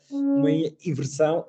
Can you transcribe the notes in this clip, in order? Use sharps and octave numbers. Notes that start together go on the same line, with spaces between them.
C#4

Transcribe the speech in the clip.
uma inversão.